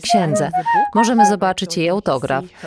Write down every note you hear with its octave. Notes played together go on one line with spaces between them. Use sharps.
F5
D#5
F#5
A#5
G#5
A#5
G#5